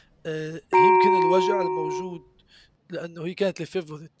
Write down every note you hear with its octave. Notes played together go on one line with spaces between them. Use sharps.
F#4 A#5 D7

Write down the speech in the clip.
آه، يمكن الوجع الموجود لأنه هي كانت ال favorite.